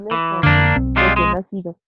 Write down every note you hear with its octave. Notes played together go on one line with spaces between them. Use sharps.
E3
F2 D3 A#3 D4
B1 C4
G3 G#3 F4
G#3